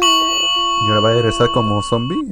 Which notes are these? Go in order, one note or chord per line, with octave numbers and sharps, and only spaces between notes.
C#6 F#7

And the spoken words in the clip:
¿Y ahora va a regresar como zombie?